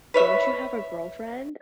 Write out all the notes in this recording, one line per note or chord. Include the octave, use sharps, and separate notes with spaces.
B4 C#5 E5